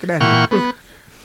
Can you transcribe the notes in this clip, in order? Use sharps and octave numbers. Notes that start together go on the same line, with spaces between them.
A#2 E3 F#5 G5 C#6 F6
B3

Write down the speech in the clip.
Get out of here.